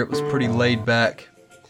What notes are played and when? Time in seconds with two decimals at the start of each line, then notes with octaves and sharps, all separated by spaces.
0.12 D3
0.43 G1